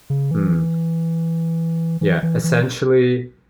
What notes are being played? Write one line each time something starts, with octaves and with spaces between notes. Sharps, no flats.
C#3
E3
E3
E3
E3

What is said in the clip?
Hmm. Yeah, essentially,